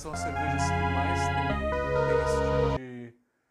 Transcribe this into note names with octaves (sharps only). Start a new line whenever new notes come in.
F2 F5
G#5
C#3
B5
F2
C#3
C#2 D#5
B4
C#3
A#4
C#2
C#3